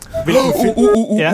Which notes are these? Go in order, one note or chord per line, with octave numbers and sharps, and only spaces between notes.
E5
C5
D5
A4
G#4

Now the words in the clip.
Hvilken Uh, uh, uh, uh, Ja.